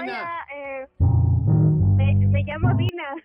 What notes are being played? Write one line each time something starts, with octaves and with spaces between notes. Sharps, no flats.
F2 A#2 C#3
A2 D#3 F#3
G1 G2
G#2 C3 G#3 B3